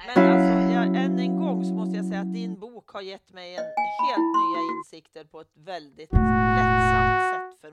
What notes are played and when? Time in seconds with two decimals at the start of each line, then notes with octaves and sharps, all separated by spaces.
0.16 F#3 C#4 E4 F5
3.58 D#5
3.77 G#5
3.99 B5
4.17 E4
4.34 C6
4.54 F#4
4.69 F#4
6.13 E1 A2 F#4